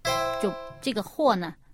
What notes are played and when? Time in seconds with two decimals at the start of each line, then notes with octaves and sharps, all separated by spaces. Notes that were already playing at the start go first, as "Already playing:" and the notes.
0.05 E4 C5 G5